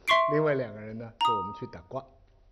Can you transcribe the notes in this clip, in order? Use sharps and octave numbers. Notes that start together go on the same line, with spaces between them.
E5 C6 C#6 C7 D7
A#5 D#6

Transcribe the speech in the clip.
另外两个人呢说我们去打卦。